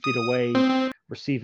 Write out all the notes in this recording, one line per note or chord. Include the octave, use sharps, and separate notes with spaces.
D#6
C4
C4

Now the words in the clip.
feet away receive